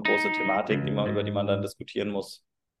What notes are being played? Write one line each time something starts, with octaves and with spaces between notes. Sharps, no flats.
D#4
C#2
G#2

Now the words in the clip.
große Thematik, die man, über die man dann diskutieren muss.